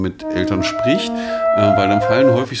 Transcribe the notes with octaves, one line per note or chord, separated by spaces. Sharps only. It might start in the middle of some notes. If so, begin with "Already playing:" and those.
D#4
E5
A#3
E5
F5
C5